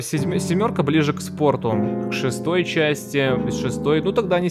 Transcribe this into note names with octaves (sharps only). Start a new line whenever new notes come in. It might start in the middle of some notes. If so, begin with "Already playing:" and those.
F#2 D3 G3
B2 G#3 C4 F4
D#2 D#3 G#3 B3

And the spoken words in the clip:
седьме- семерка ближе к спорту, к шестой части, шестой, ну тогда они